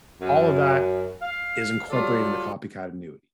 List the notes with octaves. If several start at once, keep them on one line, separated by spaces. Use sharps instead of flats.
F#2
F5
F#3 G3 F4 A4 D5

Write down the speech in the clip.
all of that is incorporated in the copycat annuity.